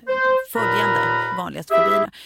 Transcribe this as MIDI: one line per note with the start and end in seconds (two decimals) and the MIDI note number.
0.08 0.38 72
0.56 1.41 39
0.56 1.41 46
0.56 1.41 70
0.56 1.41 71
0.56 1.41 82
0.56 1.41 83
1.71 2.03 64
1.71 2.03 67
1.71 2.03 68
1.71 2.03 76